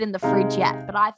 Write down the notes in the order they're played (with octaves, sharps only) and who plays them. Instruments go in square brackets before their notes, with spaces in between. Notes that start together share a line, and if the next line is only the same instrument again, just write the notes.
[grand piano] C3 G#3 D#4 F5